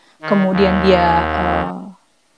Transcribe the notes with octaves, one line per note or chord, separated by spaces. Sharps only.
D#3
D#2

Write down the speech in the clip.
kemudian dia uh,